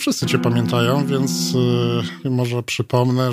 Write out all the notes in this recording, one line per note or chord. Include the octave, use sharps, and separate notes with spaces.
E3 F3 B3